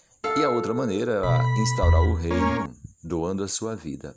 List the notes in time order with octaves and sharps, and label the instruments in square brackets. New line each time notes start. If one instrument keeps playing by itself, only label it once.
[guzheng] A4 F5
[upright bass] B2 [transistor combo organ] B5
[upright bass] E2
[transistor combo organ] A#3 C#4